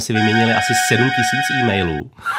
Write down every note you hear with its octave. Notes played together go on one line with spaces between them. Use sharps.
F#5 G6 G#6 A#6 D#7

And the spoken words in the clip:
si vyměnili asi 7 tisíc e-mailů